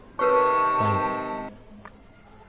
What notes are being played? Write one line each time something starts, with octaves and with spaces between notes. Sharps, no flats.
C3 D#3 A#4 B4 C#5 A5 C#6